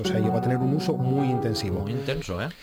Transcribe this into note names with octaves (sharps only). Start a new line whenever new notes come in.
F#3 F#4
B2
B2
F#3
F#3
B2
C#3 G4
E3
C#3
C#3
C#3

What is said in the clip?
O sea, llegó a tener un uso muy intensivo. Muy intenso, ¿eh?